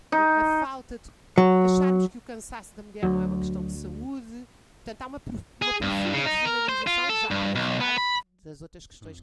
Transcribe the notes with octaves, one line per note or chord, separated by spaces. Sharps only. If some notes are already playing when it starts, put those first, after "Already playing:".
D#4
F#3
D2 F#3
G#4
G2
C#3
D#4
A#4
C5
F4
A4
G2
B1
B3
B5